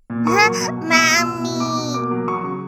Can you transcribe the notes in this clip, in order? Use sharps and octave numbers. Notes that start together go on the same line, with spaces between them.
A#2
A#3 C#6
F#3
B2
B2
B2 E6
B2
E6
B2
B2
B2 D6
B2
A#3 D6
F#3
F#3 C#6
C#3